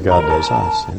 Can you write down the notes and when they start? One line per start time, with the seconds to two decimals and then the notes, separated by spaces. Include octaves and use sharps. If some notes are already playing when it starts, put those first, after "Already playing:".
0.10 A#5
0.20 A#4
0.30 A5